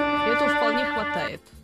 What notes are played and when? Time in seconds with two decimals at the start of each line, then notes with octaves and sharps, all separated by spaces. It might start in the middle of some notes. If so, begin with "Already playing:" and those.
Already playing: D4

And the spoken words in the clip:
этого вполне хватает.